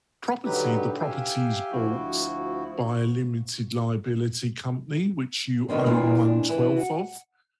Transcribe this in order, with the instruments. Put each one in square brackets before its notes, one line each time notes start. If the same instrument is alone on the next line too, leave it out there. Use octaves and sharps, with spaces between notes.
[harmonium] D3 F#3 D#4 G4 B4
G4 E5 F5 G5 G#5
D2 F3 E4 F#4
[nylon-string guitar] B2 D3 D#3 F#3 C4
E2 A#2 C4
D4
E3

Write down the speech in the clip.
property, the property's bought by a limited liability company, which you own one twelfth of.